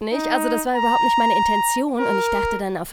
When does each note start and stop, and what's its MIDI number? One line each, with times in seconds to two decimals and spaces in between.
0.13 0.62 63
0.76 1.80 82
1.99 2.58 70